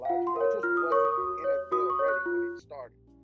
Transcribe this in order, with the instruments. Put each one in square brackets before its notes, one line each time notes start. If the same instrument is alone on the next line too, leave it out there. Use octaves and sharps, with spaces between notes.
[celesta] F5
F4 F#5
C6
A#4 C#5
F4 F6
D#6
A#4 C#5 C#6
D#6
F#4
C#5
F#4 D#6
C#6
C#5
F#6
F4